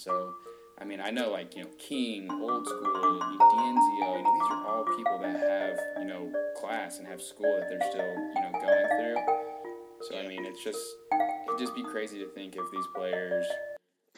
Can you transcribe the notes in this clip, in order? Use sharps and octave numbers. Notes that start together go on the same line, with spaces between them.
F4 D6
A#4
D#4
A#4
D#4
A#4
D4 C6
D6
G#4 C5 D#6
D6
C6
D4 D6
C6
G#4 C5 A#5
C6
D4 A#5
G#5
F4 C5
A#5
D6
D4 C6
D6
F4 C5 D6
F5
D4 D#5
D#5
D5
G#4 C5 D#5
D#5
D4 D#5
G#4 C5 D5
D4
G4 C5
D4 D5
D#5
G4 C5 F5
D#5
D#4
G5
A#4 G#5
D5
D#5
D#5
D#4 F5
G#5
A#4 G5
F4
A#4
F4
A#4
D#4 G5
F5
G5
A#4 D6
D#6
D#4 D#6
A#4
F4 D6
D6
G#4 C5 F5
D#5
F4 D5
D#5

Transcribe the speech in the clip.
So I mean, I know like you know King, Old School, DNZio. You know, these are all people that have you know class and have school that they're still you know going through. So yeah. I mean, it's just it'd just be crazy to think if these players